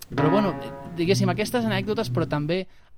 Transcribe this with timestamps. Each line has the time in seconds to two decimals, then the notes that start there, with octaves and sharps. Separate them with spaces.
0.12 B2
0.17 C#3
0.47 D3
0.67 E3
0.85 D3
1.05 B2
1.34 A2
1.63 B2
1.83 C#3
2.02 B2
2.22 C#3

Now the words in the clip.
però bueno, eh, diguéssim, aquestes anècdotes, però també,